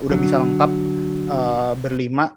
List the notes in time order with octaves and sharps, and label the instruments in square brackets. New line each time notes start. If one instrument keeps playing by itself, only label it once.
[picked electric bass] D3 F#3